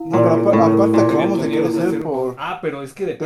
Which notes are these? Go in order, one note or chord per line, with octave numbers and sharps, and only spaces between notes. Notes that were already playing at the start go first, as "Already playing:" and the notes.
Already playing: E4 F5
A#2 E4
E4
A2 E4
A#4
A#2 E4
E4
E4
E4
E4